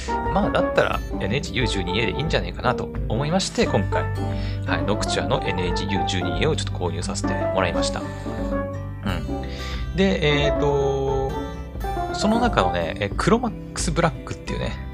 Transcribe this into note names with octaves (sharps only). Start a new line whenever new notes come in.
A#3 E4 G4 A#4 A#5
A#4 A#5
C#4 C#5
C#4 C#5
G3 D4 G4
A4
G4
A4
A4
A3 D4 G4 A4
A#3 A#4
A3 E4 G4
D4 D5
A4
A3 D4 G4
C#4 C#5
D4 D5
E4 E5
F4 F5
C#4 F4
G4 G5
A4 A5
A#4 A#5
A4 A5
A5
G4 G5
A#3 C#4 F4 F5
G3 C#4 D4 F4 D5
E4 E5
D4 D5
C#4 C#5
D4 D5
A3 D4 E4 G4 D5
C#4 C#5
C#4 C#5
C#4 E4 G4
C#4 D4 F4 D5
E4 E5
C#4 C#5
A4
G4
A4
C#4 G4 A4
G4 G5
F4 F5
F4 F5
E4 E5
G3 D4 F4 G4 F5
G4 G5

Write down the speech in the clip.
まあ、だったら NHU12A でいいんじゃないかなと思いまして、今回、はい、ノクチュアの NHU12A をちょっと購入させてもらいました。うん。で、えっ、ー、と、その中のね、クロマックスブラックっていうね、